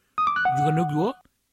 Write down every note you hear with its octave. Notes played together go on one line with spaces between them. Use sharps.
D#6
D6
F#6
F#5